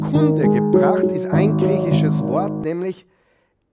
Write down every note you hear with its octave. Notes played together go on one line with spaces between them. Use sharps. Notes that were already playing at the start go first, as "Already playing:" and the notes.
Already playing: G#1
D#3
G#3
F#3
F#3
G#1
F#3
G#1
D#3